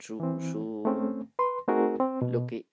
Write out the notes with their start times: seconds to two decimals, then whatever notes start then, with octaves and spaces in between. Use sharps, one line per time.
0.20 E3 C4
0.85 A3 C4 C#4
1.39 B4 C6
1.68 A3 C4 D#4 F#4 G#4 A#4
2.00 C4
2.22 B2